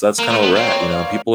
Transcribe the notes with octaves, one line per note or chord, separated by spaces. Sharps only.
A#3 A#4
A3 C5
B3 C5
C4 C#5
C#5
D5
F5
F5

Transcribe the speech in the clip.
that's kind of where we're at you know people